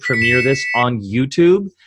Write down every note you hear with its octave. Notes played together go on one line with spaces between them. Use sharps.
B6
C#7
E7